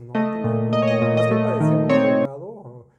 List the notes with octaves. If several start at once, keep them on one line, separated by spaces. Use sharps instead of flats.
A3 D#5
A#2
A#2 D#5
C#5
D#5
A#2 D#5
D#5
A3
D#3
C4 C#5